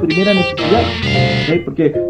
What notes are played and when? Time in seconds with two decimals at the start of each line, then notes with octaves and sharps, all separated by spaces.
0.11 G4
0.58 A#2 A3 A#3 E4 D#5 E6
1.03 D2 B2 G3 B3 F5